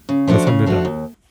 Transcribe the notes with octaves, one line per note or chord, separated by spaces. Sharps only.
C#3
F3 A3 D4 F#4
C#3
F3 A3 D4 F#4
D#2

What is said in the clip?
was haben wir dann?